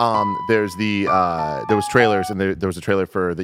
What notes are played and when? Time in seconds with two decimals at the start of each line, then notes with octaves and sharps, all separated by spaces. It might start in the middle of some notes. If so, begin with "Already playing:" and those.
0.14 B5
1.07 D6
1.38 A5
1.69 G#5
2.00 F#5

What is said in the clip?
Um, there's the uh, there was trailers, and there, there was a trailer for the